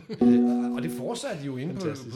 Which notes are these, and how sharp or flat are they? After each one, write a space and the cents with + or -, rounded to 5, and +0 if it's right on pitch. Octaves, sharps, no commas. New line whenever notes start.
B3 -35 F#4 +0